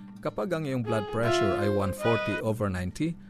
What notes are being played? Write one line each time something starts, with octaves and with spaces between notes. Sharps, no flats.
G#4
F4 E5
C5
B4 D#5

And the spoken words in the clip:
Kapag ang iyong blood pressure ay 140 over 90